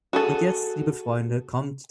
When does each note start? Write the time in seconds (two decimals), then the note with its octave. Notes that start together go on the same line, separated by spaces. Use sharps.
0.13 F#4 G#4 A4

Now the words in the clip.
Und jetzt, liebe Freunde, kommt